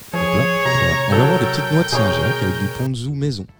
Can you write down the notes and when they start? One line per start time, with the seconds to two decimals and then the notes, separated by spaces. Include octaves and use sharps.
0.14 F3 G#4 C#5
0.65 C3 A#5
1.12 F#3 A4 A#4 G5
1.92 B2 G#4 A#4 C#5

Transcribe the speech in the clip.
des plats. C'est vrai. On va avoir des petites noix de Saint-Jacques avec du ponzu maison.